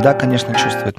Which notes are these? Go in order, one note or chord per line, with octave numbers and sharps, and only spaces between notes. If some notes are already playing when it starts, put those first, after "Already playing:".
Already playing: A#2 G3 C4
A#2 G3 C4 G#5